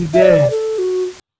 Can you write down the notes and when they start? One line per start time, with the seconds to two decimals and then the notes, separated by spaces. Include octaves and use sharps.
0.14 E5
0.22 D5
0.51 A4
0.78 F#4